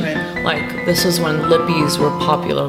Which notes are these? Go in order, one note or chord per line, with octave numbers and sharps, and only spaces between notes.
F3 A6
B3 B6
B3 C7
B3 B6
B6
F3 A6
B3
F6
F3 E6
D6
F3
B5
F3 C6
F3 B5
F3 C6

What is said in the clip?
Right. Like this was when lippies were popular.